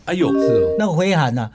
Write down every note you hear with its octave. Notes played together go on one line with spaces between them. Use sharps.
C#4
G4
D#5
A#4